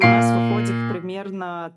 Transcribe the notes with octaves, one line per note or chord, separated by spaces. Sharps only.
A#2 F5 C7 D7